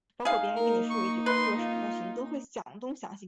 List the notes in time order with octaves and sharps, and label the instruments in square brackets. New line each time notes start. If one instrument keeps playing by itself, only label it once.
[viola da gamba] D#4 [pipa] G#4 F5
[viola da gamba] A#3 D#4 [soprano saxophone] A#4
[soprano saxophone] C#6
[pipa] B4 [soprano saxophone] C6
[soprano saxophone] F4